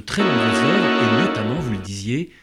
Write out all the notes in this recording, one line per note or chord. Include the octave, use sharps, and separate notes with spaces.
A#3 C#4 D#4 E4 F#4 A4